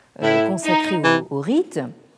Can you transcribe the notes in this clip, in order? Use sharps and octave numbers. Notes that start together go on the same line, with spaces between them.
A2 E4
D#4
E3